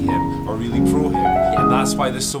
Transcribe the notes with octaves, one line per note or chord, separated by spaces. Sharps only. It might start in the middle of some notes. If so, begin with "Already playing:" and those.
Already playing: F#1 E2 C#3
A#5
C#2 C#3 F#3
G#5
F#5
E5
F#5
C#3 E3 G#3 D#6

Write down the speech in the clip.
him or really pro him, Yeah. and that's why there's so